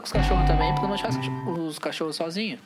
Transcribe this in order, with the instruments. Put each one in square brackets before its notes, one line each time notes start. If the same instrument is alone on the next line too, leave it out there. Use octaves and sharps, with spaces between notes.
[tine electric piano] G1 D3 [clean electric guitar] C4 D4 F#4
[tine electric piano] A5 B5
[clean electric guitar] C3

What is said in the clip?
com os cachorros também, pra não deixar os cachorros- os cachorros sozinhos.